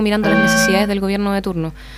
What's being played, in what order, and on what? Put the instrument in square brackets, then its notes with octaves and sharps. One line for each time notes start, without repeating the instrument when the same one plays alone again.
[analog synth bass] E3 [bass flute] A3 [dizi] C#5 [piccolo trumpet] G5